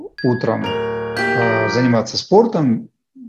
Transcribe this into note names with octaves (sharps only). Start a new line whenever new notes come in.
G#6
D1 A#4 F7
A#3 E4 G4 G6 B6
F3 D5 A#5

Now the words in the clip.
утром заниматься спортом,